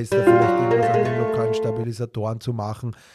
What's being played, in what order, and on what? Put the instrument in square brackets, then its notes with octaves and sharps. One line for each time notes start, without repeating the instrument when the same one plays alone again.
[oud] G3
[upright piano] F4
[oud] F#3
A#3
A3
G#3
A3